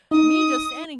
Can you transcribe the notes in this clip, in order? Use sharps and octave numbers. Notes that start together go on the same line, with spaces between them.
D#4 D#6